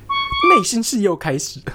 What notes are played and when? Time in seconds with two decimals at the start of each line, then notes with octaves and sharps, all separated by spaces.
0.10 C#6
0.30 C#6
0.42 D6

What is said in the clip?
内心是又开始。